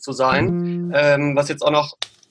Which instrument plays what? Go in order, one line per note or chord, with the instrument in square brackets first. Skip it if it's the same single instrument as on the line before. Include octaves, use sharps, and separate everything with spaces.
[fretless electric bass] F#3
A#2
F3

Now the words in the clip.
zu sein, ähm, was jetzt auch noch